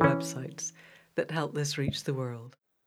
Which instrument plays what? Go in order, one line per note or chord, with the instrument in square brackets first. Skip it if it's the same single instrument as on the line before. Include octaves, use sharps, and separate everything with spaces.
[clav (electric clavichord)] E3 C#4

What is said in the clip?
websites that help this reach the world.